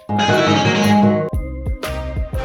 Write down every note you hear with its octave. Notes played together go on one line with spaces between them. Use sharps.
G#2
G#4
D#3 F#3 F#4
E4
G#2 D#4
C#4
D#3 F#3 A#3
G#3
G#2
D#3 F#3